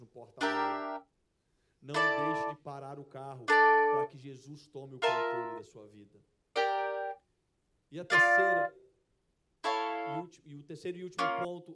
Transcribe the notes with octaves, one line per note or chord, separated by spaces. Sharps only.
D4 G4 A#4 E5
E4 A4 D5 A5
D4 A4 D5
F4 A#4 E5 A5
G4 A#4 D5
F4 A#4 D5 F5
E4 A4 C#5 F5
A#3 C#4 F4